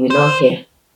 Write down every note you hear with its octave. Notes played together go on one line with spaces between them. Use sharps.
C5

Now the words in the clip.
will not hear.